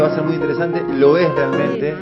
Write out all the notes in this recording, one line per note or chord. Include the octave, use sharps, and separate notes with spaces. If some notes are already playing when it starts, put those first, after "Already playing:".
Already playing: C3 D#3 F#3 C4 C#4 F4
D#4
C#3 F3 F4
A#4
F4
G#4
C#3 F3
C5
C5
A#4
A#2 F#3 C#5